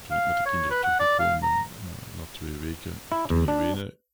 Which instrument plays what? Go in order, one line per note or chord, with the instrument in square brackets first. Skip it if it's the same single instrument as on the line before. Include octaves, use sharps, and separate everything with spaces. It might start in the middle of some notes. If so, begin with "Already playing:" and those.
[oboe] F5
C#5
B4
F#5
D5
F5
A#5
[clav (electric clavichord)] E4
E2
D4